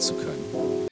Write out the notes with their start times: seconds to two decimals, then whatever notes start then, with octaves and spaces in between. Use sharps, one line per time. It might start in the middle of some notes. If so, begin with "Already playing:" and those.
Already playing: F#3 C4 E4 G#4
0.53 F#3 C4 E4 G#4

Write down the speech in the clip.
zu können.